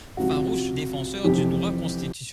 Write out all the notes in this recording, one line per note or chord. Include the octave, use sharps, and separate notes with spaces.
C#2 C3 F3 F#4
F2 C3 E3 G4